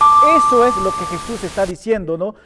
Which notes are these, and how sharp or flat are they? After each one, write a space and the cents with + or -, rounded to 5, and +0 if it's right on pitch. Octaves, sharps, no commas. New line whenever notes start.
A5 +0 D6 +5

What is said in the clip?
Eso es lo que Jesús está diciendo, ¿no?